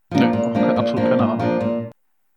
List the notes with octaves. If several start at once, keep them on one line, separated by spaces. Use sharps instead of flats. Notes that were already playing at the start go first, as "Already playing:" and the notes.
F3 A#3 D4
A#2
F3 A#3 D4
A#2
F3 A#3 D4
A#2
F3 A#3 D4
A#2